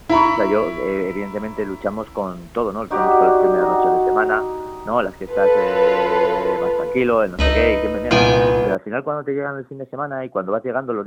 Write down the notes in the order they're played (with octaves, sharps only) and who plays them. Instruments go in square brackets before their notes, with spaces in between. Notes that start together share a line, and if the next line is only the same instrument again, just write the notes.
[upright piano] E4 A#5 B5 C#6
[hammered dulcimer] D#4 F#4 G4 D5
D#4 F#4
[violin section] F4 A4 B4
[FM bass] C#2 [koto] D#4 B4 E5
[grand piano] C2 A#2 [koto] B3 G5 G#5 [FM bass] F4